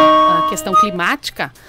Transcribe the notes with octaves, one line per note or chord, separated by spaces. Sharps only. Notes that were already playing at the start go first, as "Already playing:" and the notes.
Already playing: D#4 C#6
D#6